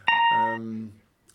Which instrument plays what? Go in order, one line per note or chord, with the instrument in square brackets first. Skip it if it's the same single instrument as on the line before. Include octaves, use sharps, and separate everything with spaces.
[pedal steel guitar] A#5